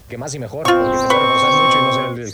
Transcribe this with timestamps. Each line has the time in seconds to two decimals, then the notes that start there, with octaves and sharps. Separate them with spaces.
0.65 B2 C4 F4 C#6
1.10 B4 C#6